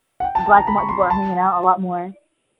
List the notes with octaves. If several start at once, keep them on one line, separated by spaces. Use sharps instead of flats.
F#5
G5
A5
A5
A#5
B5
C#6
C6
B5
A5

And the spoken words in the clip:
black and white people are hanging out a lot more